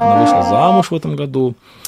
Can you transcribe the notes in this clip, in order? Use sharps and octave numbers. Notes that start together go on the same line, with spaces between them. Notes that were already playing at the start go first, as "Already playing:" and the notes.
Already playing: A#3
D4
C4
A#3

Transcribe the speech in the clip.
Она вышла замуж в этом году.